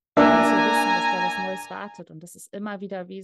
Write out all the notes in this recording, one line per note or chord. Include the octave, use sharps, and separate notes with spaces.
A#3 D4 E5 G#5 A#5